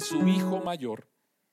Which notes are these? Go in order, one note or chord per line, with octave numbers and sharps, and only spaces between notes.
G#4
E4
F#3